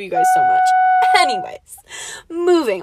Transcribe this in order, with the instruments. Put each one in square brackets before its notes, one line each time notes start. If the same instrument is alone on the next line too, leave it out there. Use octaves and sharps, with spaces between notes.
[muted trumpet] F#5